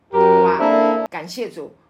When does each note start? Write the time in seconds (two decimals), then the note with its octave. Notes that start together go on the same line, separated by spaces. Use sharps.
0.13 F#2 G4 A#4
0.59 A#3 C4 D4 E4 A4 E5